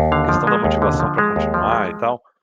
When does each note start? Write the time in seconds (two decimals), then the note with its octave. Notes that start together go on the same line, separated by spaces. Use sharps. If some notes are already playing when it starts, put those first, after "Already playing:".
Already playing: D#2
0.12 D3 F5
0.29 F3
0.47 G#3
0.64 D#2
0.82 D3
1.00 F3
1.18 G#3
1.36 D#2
1.54 F3
1.72 G#3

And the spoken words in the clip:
questão da motivação para continuar e tal.